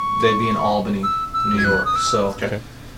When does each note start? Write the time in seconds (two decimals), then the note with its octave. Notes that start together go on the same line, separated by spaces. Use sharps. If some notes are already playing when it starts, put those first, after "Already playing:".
Already playing: C#6
1.03 E6
1.34 E6
1.58 G#6
1.64 F#6
1.85 D#6
1.96 E6